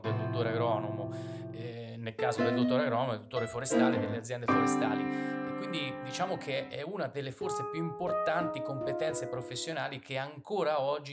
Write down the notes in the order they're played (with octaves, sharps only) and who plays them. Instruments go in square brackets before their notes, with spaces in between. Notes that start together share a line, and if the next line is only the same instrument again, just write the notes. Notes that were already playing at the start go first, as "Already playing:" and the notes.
[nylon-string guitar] A2 C3 F3 B3
A4
B3 F4 B4 D#5 E5
D#5
E5
A#3 C#4 D#4 E4 A#4 C5
E2 G#2 B3 C4 D4
[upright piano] D3 G3 C4 D6 D7
[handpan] G#4
D#5
D#4
F4
B4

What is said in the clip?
del dottore agronomo, eh, nel caso del dottore agronomo, del dottore forestale, delle aziende forestali. E quindi diciamo che è una delle forse più importanti competenze professionali che ancora oggi